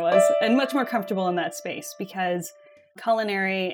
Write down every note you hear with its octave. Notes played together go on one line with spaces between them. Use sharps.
D5 E5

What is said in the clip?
was, and much more comfortable in that space because culinary